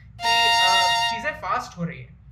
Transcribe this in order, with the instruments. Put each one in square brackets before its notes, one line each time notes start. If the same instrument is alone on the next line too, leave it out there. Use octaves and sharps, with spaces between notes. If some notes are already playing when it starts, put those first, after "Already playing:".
[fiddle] F5 A#5